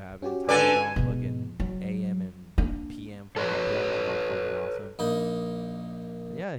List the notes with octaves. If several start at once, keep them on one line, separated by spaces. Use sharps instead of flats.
C#4 F#4 G4
D3 A4 B4 D5 G#5
G#2 B2
F#3
A#3 D4
A4 B4 C#5
A#1 A#3 D#4